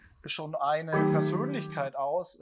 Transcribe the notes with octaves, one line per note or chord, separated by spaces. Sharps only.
D#3 F#3 A3 D#4 G4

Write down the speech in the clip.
schon eine Persönlichkeit aus.